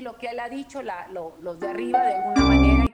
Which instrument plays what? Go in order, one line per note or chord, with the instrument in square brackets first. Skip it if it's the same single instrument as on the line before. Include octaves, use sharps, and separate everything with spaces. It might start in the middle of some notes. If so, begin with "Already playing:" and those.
[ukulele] F4
F#5
[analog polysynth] C2 D6 [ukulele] C#4